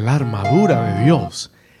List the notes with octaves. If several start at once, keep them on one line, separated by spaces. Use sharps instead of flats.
C#3
C#3 F5
F3
D#2